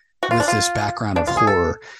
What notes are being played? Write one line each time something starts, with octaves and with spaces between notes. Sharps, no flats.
F#4
F4
D4
F4
D4
F4
G#4
A4